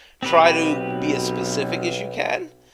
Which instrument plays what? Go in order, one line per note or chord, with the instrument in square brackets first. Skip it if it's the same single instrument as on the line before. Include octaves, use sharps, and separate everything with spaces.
[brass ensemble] B1 [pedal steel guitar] C4 G4 B4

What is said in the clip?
Try to be as specific as you can.